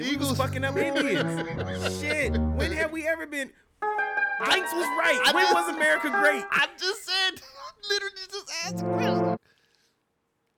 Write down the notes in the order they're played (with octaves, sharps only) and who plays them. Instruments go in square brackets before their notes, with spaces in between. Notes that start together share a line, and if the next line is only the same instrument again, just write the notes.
[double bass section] G1
C#4
E3
F#2
D#2
[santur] G#4
G5
G5
A3
A#5
B5
B4
C#4
D6
A#5
E5
G4
[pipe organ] A2 F3